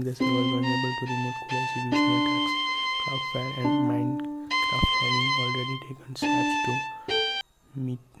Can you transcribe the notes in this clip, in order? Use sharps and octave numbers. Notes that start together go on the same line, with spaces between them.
C4 C6
A#5
A5
A5
D4 C6
D4
C6
D4 A5
A4 G5